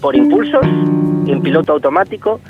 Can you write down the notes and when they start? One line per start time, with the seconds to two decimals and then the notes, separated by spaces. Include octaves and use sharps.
0.15 D4
0.62 D#3 F3 F#3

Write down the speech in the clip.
¿Por impulsos? ¿En piloto automático?